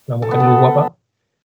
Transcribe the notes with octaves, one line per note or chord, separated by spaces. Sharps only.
A4
B3
A4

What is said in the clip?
una mujer muy guapa.